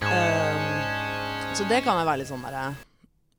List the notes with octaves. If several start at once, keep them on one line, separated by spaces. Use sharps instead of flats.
G#2 C#4 D4 G#4 C5 G#6 E7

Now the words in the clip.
Um, så det kan jeg være litt sånn derre